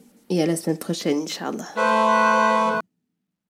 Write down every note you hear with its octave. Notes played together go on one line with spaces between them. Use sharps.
A3 B4 C5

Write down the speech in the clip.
et à la semaine prochaine, Inch'Allah.